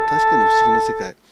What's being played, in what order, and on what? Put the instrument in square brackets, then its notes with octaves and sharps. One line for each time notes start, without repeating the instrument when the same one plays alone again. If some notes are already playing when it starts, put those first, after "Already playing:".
Already playing: [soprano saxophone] A4